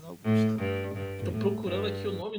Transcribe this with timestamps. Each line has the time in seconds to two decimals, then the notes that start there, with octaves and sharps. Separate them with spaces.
0.23 A2
0.59 G2
0.94 G2
1.29 A2
1.64 G2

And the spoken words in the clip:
na Augusto. Ok. Tô procurando aqui o nome,